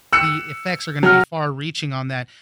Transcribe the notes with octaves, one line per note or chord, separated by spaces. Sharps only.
E6 F#6 C#7
F#3 F#5 F6